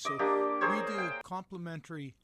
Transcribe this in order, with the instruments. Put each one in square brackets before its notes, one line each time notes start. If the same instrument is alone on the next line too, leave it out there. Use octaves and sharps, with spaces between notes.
[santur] D#5 D6
A#3 D4 G4
G#4 A#4 C5 C#5
G5